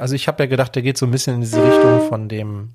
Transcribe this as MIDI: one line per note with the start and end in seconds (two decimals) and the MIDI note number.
1.54 2.08 63
1.54 1.93 67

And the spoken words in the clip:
Also ich habe ja gedacht, der geht so ein bisschen in diese Richtung von dem